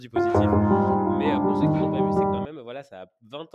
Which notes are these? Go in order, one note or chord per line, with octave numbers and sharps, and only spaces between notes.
F4
G#2
G#2
G3
G3
F4
D4
G3
D#3
G3
G3
G3